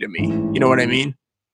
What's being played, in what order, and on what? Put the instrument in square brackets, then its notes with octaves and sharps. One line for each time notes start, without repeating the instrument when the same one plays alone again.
[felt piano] A1 G#2 E3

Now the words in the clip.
to me. You know what i mean?